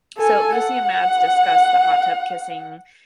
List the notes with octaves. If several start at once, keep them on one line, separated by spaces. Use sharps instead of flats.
A4 G#5
F#5